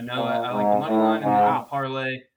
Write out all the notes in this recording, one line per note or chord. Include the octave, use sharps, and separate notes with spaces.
A#2
G#2
A2
G#2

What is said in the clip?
know I, I, like the money line and the, wow. the parlay,